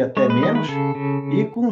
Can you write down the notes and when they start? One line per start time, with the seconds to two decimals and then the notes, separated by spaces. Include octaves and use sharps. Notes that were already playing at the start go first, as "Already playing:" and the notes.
0.17 G#3 C#5
0.30 B4
0.43 D#3 D#5
0.55 B4
0.68 C#3 A4
0.95 C#3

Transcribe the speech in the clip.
até menos, e com